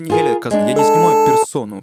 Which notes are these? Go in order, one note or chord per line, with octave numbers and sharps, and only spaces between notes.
F4 G#4 A#4
G#3 D4
A4 A5